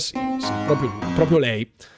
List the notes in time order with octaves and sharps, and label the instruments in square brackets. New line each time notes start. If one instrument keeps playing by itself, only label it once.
[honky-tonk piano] C4
G#2
C#6
F2